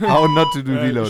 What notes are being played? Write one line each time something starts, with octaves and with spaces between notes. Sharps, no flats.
A5
B5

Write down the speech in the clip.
How not to do äh, Deload.